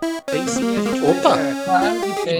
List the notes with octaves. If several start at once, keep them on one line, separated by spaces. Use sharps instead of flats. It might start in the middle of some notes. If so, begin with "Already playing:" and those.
E4
C#4
C4
A#3
C4
A#3
G#3
A#3
C4
C#4
F4
G4
G#4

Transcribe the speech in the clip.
Tem sim, a gente Opa. vê direto. Claro que tem.